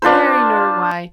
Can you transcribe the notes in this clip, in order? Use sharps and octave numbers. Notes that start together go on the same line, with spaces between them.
D4 F4 B4 C5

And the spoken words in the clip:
there in Uruguay,